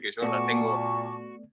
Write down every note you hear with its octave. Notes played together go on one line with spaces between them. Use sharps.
A#2 A3 B3 F#4 D5 A5 C#6 D6